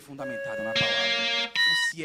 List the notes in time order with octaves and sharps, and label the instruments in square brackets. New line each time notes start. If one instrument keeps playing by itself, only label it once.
[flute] C#5
[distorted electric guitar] A#3
[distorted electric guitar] B5 [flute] A#6